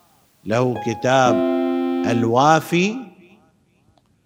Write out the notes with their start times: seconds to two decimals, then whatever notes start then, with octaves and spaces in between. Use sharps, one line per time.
0.75 G#5
1.26 C4 F4 E5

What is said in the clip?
له كتاب الوافي